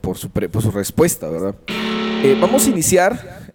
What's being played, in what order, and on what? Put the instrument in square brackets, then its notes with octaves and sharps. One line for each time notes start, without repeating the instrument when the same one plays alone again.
[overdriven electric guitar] F#3 A3